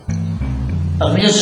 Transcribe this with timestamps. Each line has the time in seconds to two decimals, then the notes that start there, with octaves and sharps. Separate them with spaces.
0.08 G2 E3 A3
0.40 C2 B2 G#3 C4
0.72 F2 D3 F#3
1.05 A2 E3